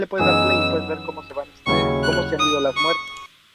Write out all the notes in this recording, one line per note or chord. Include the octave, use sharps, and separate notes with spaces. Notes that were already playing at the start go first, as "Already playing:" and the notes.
F#2 E3 B3 D#4 G#4 E6
D#2 C#3 F#3 C#4 E4 C#6
F#6
D#6
C#6